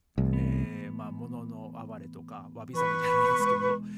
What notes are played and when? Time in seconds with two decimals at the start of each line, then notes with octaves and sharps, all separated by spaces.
0.18 C2
2.75 B4 C#6